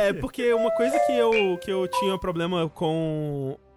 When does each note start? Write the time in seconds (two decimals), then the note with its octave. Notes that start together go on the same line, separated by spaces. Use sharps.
0.50 E5
0.91 C#5 D5 F5
1.32 C5 D7 D#7 F7
1.93 B5